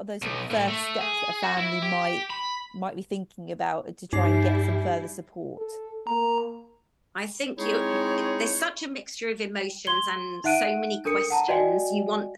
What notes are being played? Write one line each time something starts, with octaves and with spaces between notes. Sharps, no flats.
B1
A2
A3
G#4
F#4
E4
G4
B5
G2 G3 D#4 E4 C7
A4
A#3 A#5
G#3 C4 D#4 E4 G#4 C#5
C6 G#6 G7
D#4 E5 F#5 F#6 D7 D#7
D4 A4 A#4 D#6 C#7
F#5 A5 A#5
F#4 D5 D#5 F5 G5 G#5